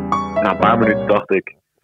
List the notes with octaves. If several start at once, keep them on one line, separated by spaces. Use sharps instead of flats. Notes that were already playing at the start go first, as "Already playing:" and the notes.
Already playing: E2 C#3 G3
C#6
E5
C2 A#2 G3 C#5
C#5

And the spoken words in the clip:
na een paar minuten dacht ik,